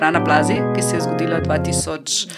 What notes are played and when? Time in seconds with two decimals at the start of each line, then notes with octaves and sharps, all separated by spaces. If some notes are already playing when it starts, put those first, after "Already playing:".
Already playing: G4
0.14 A2 F#3 B3 D4
0.56 B2 G#3 B3 G#4
0.97 C3 F3 A#3 D#4
1.38 F2 C#3 F3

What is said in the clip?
Rana Plazi, ki se je zgodila 2012,